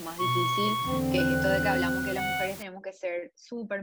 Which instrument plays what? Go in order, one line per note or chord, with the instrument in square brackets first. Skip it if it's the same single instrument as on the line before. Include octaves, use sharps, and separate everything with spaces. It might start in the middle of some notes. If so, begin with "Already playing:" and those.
[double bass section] B2 [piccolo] C#6
[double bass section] E2 D3 C4
[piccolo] F#6
F#5